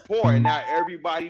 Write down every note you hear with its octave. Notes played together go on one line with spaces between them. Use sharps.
A#2
A5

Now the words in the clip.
poor, and now everybody